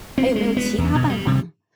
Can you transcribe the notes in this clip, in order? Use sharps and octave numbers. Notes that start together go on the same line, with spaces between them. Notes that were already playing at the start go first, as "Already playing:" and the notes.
C4
G#3
B3
E2
B2
G3
C3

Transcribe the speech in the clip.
还有没有其他办法呢？